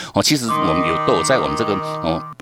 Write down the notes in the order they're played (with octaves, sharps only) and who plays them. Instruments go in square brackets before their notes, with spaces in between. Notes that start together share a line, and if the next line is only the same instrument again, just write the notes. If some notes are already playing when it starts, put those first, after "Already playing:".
[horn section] D#3 [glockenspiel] C6 D6